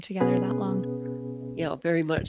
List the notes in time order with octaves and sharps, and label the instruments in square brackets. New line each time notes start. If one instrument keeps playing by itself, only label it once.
[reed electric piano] B2 B3 C#4 G#4 B4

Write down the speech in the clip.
together that long. Yeah, very much